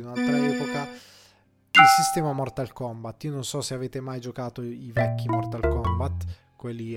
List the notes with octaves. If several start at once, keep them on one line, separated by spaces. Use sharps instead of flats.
B3 A6 D7
G5 E6 F#6 C7 F7
A#2 D5 E5 G5
E4 F5
D2 F4 A#4 E5
F2 B5 C#6